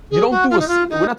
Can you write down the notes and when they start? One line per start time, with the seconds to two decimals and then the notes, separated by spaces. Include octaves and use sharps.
0.11 G#4
0.31 F#4
0.50 F4
0.59 D#4
0.68 F4
0.90 D#4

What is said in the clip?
you don't do a. We're not